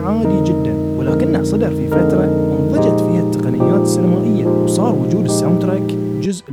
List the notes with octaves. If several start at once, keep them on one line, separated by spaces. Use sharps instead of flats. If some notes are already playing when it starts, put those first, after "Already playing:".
Already playing: F2 D3 G#3 D#4 A#4
F2 D3 G#3 D#4 A#4
F2 D3 G#3 D#4 A#4
F2 D3 G#3 D#4 A#4
A#2 F3 G#3 D#4 G4
A#2 F3 G#3 D#4 G4
A#2 F3 G#3 D#4 G4
A#2 F3 G#3 D#4 G4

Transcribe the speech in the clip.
عادي جدا. ولكنه صدر في فترة انضجت فيها التقنيات السينمائية وصار وجود ال soundtrack جزء